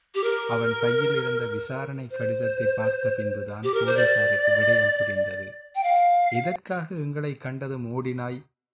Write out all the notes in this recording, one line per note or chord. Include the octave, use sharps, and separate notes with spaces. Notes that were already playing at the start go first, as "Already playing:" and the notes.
G4
A#4
C5
G4
A#4
C5
D5
G5
F5